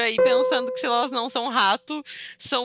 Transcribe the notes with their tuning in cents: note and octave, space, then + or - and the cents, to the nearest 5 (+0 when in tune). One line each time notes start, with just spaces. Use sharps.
C5 -40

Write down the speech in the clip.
aí pensando que se elas não são rato, são